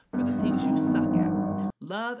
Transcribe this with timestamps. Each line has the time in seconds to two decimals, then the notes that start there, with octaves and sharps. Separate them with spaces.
0.13 G2 B3
0.38 G#1
0.43 B3
0.51 C4
0.63 D#3
0.87 G2 B3
1.06 F#3
1.10 G#1 F3
1.34 G2 G3